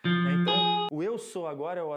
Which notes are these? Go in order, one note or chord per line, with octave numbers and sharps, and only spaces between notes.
F3
G#4